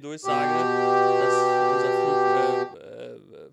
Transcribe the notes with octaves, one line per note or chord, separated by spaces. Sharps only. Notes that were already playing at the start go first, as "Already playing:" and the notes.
B2 G4